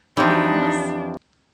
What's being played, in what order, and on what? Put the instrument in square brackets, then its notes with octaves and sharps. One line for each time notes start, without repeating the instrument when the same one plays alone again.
[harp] F2 G4 G5 [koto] E3 F3 [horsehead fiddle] D4 [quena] D#4